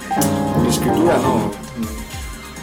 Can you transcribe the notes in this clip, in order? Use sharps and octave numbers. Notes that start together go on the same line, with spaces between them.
G5
G2 D#3 G#3 C#4 G#5
D#2 D3 F3 G#3
A#2 G3 A#3 D4 G5
G#5
E2 B2 G#3 A5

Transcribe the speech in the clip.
mi escritura, no,